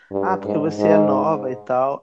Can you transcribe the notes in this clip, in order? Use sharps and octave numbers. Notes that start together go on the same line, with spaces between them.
G2
G#2
G#2